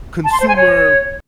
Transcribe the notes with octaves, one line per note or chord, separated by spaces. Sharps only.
A5
C6
C5
G#5
C#5